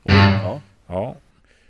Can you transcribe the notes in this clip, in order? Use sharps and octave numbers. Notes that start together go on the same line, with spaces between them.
G2